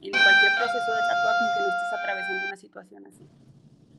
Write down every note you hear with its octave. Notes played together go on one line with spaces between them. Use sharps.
G5
F5
G5